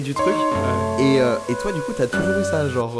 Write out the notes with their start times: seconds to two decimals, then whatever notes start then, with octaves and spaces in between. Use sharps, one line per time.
0.16 D#4 C#5 C6
0.51 F#2 C3 A3
1.47 B4
2.13 F#2 G3 D5 F#6